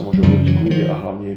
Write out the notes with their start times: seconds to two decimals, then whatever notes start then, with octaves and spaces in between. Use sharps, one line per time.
0.13 F#3
0.23 F#2 C#3 F3 G3
0.46 E3 F#3
0.66 F#3
0.70 D#3 F3